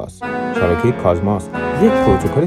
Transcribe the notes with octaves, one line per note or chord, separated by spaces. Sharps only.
G#2 D#3 F#3 A3 B3
A#3
C#3 F3 A3 C#4
E2 C#3 F#3 A3 B3 D4
C4
A2 E3 G#3 B3 E4